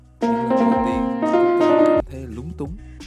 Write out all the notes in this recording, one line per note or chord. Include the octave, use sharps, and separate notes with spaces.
A#3
C4
A#3
C4
D#4
F4
D#4
D4
D#4